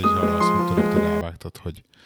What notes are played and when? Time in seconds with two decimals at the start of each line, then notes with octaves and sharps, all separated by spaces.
0.04 G#3 D#6
0.23 G#3
0.40 F3 C6
0.59 F3
0.77 G#3
0.96 G#3